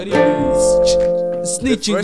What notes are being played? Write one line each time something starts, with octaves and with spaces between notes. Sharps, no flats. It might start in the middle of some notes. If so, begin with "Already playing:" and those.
F3 A3 D4